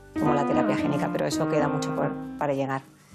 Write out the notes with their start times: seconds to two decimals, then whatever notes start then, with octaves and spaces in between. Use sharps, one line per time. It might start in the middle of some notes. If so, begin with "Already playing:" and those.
0.16 D#4
0.25 B3 F4
0.39 B3
0.52 B3 D#4
0.65 G#3
0.79 F3 D4
1.32 D#3 D#4
1.59 C4